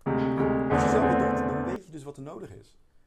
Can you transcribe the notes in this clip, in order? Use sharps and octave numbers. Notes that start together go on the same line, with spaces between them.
D2 C3 G#3
D2 C3 G#3
E2 D3 A3 C4 G#4
D3 A3 C4 G#4